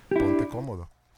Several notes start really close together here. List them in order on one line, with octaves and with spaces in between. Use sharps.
G4 E4 D4